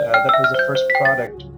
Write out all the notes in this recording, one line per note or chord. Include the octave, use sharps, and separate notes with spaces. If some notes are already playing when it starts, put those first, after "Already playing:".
Already playing: D5
G5 F6
E5 E6
F6
C5 G6
C5
B6
G5
A6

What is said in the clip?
Uh, that was the first product